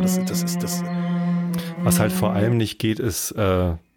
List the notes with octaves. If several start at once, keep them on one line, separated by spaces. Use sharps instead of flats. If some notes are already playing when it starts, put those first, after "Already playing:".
Already playing: F#3
F3
E3
F3
F#3